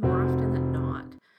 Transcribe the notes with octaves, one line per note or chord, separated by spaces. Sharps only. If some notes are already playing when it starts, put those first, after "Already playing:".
F1 C4 F#4